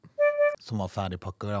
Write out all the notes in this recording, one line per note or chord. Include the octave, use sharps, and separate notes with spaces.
D5
D5